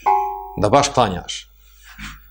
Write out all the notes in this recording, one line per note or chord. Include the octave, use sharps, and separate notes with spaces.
F#4 G4 F#5 G#5 A#5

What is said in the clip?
Da baš klanjaš.